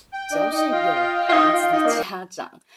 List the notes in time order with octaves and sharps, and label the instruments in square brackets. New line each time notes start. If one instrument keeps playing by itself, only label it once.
[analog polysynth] G5
[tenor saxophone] D4 [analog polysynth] D#5
[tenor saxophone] D#4 [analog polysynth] D#5
[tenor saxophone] F4 [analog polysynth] F5
[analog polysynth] D#5
F5
[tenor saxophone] F4
[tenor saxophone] D#4 [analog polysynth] G5
[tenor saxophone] F4
D#4
A#3